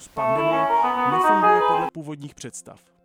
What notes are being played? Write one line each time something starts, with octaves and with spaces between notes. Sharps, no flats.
A3
E4
C#4
A#4
B3
B3
F#4
D#4
G#4
B4
C4